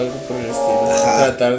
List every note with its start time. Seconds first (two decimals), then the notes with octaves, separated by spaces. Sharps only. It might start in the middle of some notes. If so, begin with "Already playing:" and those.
0.10 D5
0.31 A5
0.49 C#3 A#3
0.69 G5
0.82 F#3
0.95 C3 D#3 D#4 G#4